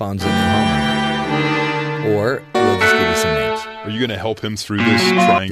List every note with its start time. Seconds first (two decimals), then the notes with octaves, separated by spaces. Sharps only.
0.21 D2 E3 G4 G5
1.27 D3 D#3 D4
2.54 A#3 F#4 D5
2.81 A3 F#6 B6 C#7
4.80 A#2
4.99 F#3
5.18 F4